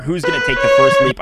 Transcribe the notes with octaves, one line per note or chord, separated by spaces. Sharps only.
B4
C#5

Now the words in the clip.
Who's going to take the first leap?